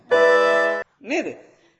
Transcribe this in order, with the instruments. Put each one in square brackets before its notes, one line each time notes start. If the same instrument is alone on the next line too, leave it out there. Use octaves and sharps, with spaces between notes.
[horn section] G#3 E4 E5 [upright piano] B4 [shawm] D5